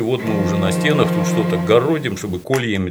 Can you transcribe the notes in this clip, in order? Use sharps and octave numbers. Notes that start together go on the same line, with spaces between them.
D#3 F3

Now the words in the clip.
вот мы уже на стенах тут что-то городим, чтобы кольями